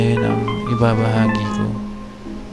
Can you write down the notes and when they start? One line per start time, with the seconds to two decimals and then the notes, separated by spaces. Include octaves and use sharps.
0.17 B4
0.30 G4
0.48 C6
0.67 D6
0.93 B3
1.16 A3
1.29 A5
1.45 G#4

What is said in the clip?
yun ang ibabahagi ko.